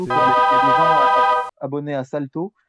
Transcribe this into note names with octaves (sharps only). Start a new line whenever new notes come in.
B4 D#5 G5